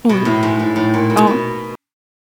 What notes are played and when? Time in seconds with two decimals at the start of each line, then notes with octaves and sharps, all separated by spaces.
0.09 B2
0.25 A2
0.43 G#2
0.59 A2
0.76 A2
0.94 A#2
1.10 B2
1.27 B2